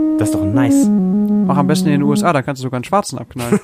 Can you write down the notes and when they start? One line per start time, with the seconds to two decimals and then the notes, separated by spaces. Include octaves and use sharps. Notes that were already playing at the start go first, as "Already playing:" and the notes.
Already playing: D#4
0.54 C#4
0.68 C#4
0.83 G#3
0.98 F#3
1.13 G#3
1.28 G#3
1.44 F#3
2.04 G#3
2.14 G#3